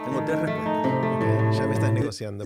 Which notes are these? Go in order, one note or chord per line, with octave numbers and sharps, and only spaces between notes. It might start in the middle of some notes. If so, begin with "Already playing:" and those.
Already playing: A3 D#4
D#3
D#3
A3
D#4
C3
A3
A2
A2
A2
A2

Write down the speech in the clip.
Tengo tres respuestas. Ok, ya me estás negociando.